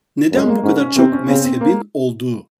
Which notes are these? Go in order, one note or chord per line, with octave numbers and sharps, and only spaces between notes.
F#2
G#3
A#3
G#2 C#4
C#4
C3 C4
C#4
C#3 C4
C4
A#3